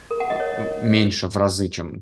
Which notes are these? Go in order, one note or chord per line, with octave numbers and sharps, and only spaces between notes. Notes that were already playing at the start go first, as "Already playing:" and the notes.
A#4
F#5
D#5
C#5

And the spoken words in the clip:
э, меньше в разы, чем...